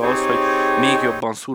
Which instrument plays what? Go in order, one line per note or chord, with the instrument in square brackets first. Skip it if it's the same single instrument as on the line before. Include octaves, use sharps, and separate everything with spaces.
[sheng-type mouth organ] C4 D#4 G4 G#4 C#5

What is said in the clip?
ahhoz, hogy még jobban